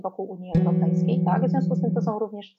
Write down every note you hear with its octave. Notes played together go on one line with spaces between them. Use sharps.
E3 F#3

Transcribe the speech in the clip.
wokół Unii Europejskiej, tak? W związku z tym to są również